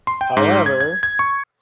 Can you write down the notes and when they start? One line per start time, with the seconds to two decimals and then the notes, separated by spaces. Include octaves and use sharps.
0.07 C6
0.21 G5
0.37 G#2
0.66 G#6
0.81 G#6
1.03 G#6
1.19 C#6